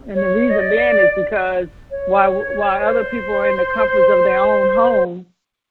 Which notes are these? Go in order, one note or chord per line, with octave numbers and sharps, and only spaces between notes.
C#5
D#5
D5
C#5
C5